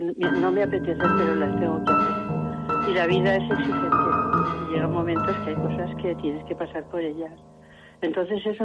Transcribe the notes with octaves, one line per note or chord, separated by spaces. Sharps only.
C#3 G6
E1
G6
G3 E6
A#1
G#3 E6
D#2
A#3 E6
D#2
C#3 G6
E6
E1 D#6
D#6
E3 D#6
G#1
G#3 E6
D#2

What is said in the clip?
no me apetecen pero las tengo que hacer. Y la vida es exigente y llegan momentos que hay cosas que tienes que pasar por ellas. Entonces eso